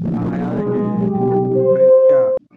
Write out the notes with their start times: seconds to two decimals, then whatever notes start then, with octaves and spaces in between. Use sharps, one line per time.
0.52 G#3
1.00 G4
1.56 C5